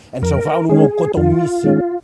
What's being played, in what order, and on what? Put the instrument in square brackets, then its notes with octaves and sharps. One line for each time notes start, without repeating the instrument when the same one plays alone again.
[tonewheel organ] F2 A#4
D#3 G#3 C#4 G#4
F2 F4
D#3 G#3 C#4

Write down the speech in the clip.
En zo'n vrouw noemen we een kottomissie.